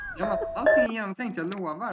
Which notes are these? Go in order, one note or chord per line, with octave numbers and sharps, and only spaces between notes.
E5
D#5